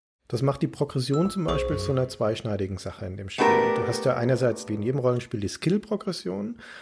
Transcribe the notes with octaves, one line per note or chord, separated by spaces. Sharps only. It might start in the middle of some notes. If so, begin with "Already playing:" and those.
E6
B1 G#4 C5 C#6
F#2
A3 B3 D4 G4 A#4